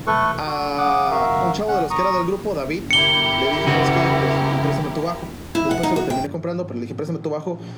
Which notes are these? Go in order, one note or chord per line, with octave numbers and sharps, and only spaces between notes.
A3 A4 B4 C#6
F#4
F#5 D6 D#6
F#4 A#4 E5 F5
C#4 F#5
A#5 C#6 D#6
E4 G4 A#4 C#7 G7
C#3 F#4
E4
F#5
D#4
F#4
G5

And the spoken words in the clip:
A un chavo de los que era del grupo, David, le dije, ¿sabes qué? Pues préstame tu bajo. Después se lo terminé comprando, pero le dije, préstame tu bajo